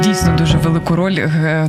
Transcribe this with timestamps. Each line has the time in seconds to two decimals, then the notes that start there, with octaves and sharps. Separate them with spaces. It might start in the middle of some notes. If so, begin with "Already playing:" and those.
Already playing: F#3 F#4
0.21 E2 B2
0.50 F#1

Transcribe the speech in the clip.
дійсно дуже велику роль е,